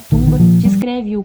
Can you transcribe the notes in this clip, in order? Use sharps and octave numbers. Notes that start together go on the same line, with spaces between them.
A#1 D#3
D#3
A#2 F3
G3